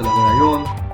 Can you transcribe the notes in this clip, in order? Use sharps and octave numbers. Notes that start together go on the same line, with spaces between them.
B5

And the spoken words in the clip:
על הראיון,